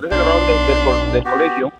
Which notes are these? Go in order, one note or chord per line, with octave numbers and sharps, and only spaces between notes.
B1 D4 C6
B3 F#4 G4